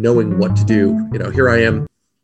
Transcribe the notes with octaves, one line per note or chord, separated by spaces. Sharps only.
F3
F#3
G#2
A3
B2
F#2
D3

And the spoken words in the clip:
knowing what to do. You know, here I am